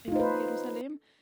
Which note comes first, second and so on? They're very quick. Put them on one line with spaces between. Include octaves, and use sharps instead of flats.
F4 D#4 C5 B4